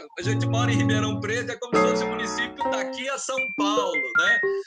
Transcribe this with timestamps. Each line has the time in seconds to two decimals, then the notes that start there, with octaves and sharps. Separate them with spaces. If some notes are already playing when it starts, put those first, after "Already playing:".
0.22 G2 A#2 C#4
1.73 B1 A3 A4 C#5 D#6 C7
2.61 C4 A#5
3.38 D7
3.58 D4
3.77 B4
3.94 C7
4.15 F6
4.27 A#6
4.43 G4